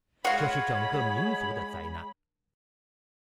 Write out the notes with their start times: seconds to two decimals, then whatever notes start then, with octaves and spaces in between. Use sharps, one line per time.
0.25 G#3 C#4 F4 F#4 C#5 F5 F#5 B5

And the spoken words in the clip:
这是整个民族的灾难。